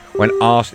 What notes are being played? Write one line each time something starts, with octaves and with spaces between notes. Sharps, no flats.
G4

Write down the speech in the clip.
when asked